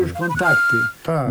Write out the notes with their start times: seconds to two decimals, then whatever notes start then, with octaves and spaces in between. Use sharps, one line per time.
0.15 F5
0.22 G6
0.29 B5
0.36 F#6
0.43 F6